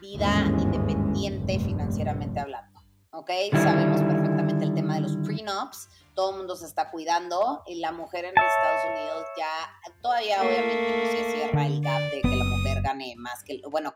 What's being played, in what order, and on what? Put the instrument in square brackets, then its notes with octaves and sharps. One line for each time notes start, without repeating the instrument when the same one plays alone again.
[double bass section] G1 D#2 G#2 E3 G#3 C#4
F1 A#1 G2
[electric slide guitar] D3 D#3 G3 E4
[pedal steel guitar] C#5 E5 A5
[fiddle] A3 A#3
[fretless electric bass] D3
[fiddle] D5
[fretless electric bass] F#1 B3 [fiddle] D#6